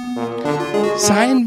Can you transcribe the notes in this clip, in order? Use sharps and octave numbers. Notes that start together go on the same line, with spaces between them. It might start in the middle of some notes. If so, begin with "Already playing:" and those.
Already playing: B3
A#2
D3 D4
F4
G#3 G#4
F#4
G#3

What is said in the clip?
Sein